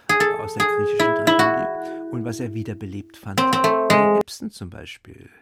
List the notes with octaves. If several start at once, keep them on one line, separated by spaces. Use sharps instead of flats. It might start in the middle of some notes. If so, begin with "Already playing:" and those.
G#4
A4
G#4
E4
E4
F#4
C4
C4
A3
G#3